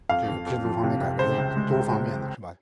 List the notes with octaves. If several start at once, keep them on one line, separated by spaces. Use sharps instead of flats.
F2 F5
F2
F2
F3
C3
C3
C#3 C5
C#2
G#3
C#2
C#2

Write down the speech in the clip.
这个制度方面改革有多方面的是吧？